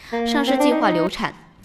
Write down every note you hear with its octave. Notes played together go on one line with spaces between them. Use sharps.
A#3
C4
D4
D#4
D#4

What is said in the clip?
上市计划流产。